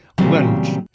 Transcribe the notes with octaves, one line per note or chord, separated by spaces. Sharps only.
A#2 C#3 E3 F#3 G3 C4